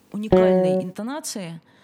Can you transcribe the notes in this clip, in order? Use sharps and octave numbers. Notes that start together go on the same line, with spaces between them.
F#3